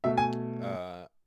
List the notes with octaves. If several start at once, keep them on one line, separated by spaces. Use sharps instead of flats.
B2 A3 E5
G#5